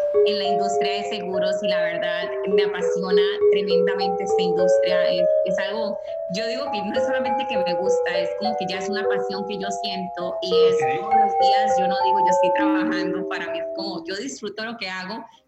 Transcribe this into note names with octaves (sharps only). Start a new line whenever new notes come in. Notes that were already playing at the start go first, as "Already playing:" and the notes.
Already playing: D5
G#4
F5
G#4
C5
D#5
D#5
E5
G4
G#4
B4
G#4
G#4
B4
G5
A4
C#5
D#5
D#5
D5
D5
E5
E5
G#5
C5
G#5
C5
B4
D5
F#5
G4
B4
G#5
F5
G#5
E5
A#4
G5
G5
C5
C5
A5
C#5
D#4
G4
E5
E5
E4